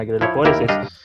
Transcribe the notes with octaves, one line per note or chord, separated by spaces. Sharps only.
F3 E4 C#5
D#2 A#3 E4 G4 A#4 D5
G3 D4 D#5 F5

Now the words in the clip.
a querer los jugadores es